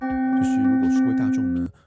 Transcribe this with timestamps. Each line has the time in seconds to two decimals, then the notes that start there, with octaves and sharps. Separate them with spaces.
0.01 C4 G5
0.33 C4
0.65 C4
0.96 C4